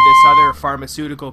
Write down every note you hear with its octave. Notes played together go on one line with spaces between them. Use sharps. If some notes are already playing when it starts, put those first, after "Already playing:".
Already playing: C6